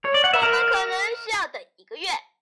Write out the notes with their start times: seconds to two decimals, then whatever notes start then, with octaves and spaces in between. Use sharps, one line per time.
0.05 C#5
0.14 D5
0.24 F#5
0.33 E5
0.43 A#4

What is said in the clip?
我们可能需要等一个月，